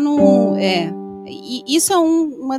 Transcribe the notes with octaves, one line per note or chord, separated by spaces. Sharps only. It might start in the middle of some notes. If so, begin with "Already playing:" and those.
G3 D4